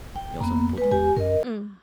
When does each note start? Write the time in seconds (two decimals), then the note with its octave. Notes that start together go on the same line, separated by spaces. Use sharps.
0.16 D1 G5
0.41 F2 A#3 B3
0.78 G#3 B4
0.91 E2 G4 G#5
1.17 F#2 A#4 D#5